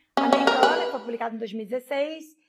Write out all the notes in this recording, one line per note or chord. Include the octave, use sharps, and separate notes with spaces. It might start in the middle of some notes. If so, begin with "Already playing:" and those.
C#4
C#4
A#4
B4